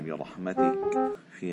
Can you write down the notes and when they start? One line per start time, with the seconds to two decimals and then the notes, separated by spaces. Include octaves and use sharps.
0.57 C4 G4
0.83 G#4
0.95 C4